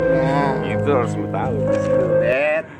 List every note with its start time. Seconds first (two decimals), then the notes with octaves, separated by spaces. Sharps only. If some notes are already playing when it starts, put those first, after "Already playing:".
Already playing: A1 D#3 B4 C5
0.12 D#3
0.38 G#3
0.64 G#2
0.90 D#3
1.15 D#3
1.42 G#1
1.57 C5
1.67 D#3 C#5
1.86 C5
1.93 D#3
2.06 C5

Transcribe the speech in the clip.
nah Itu harus lu tahu. Single bed.